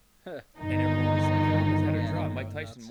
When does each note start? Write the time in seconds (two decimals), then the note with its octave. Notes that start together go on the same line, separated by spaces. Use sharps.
0.58 G1 D#3 D#4